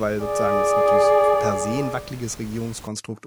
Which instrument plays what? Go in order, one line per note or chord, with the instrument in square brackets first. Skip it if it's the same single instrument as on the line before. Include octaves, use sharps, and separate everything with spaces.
[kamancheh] G#4 D5